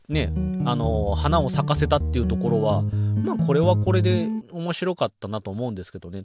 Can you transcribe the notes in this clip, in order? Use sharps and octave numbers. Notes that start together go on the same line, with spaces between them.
D#2
F#3
D3
D#2
D#2
F#3
D3
D#2
D#2
F#3
D3
G#2
G#2
A3
E3
G#2
G#2
A3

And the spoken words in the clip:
ね、あの花を咲かせたっていうところは、まあこれはこれで面白かったなと思うんですけどね。